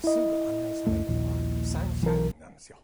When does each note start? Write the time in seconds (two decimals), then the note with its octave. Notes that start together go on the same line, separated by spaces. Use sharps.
0.04 E4 D#5
0.87 C#2 F#2 A3
1.09 A#1 D#2 A#2
2.03 B1 E3 A#4